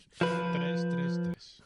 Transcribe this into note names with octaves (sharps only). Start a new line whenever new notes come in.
F3 B4